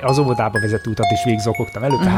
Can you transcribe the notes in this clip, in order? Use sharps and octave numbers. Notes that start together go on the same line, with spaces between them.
G#5
G#6
F5
C#7
A#5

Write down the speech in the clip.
az óvodába vezető utat is végzokogtam előtte uh-huh.